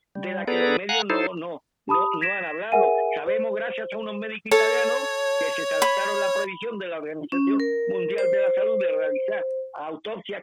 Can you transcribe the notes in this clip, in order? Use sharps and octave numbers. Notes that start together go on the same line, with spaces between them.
G3
B3 G#4 A4 B4 D5 A#5
F5 F#5 G#5 A#5 F#6
D#4 E4 A4 C5
G4 A5 B5 D#6
G#6 A#6 B6 D7 E7
G#4 A#4 E5 F#5 G#5 D#7
C5
A4 C#5
B5
C#4
A#4
C5